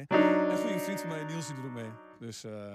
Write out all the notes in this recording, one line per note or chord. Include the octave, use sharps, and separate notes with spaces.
F#3 D4 D#4